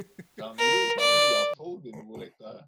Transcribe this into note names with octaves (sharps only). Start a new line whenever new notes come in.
A#4
D5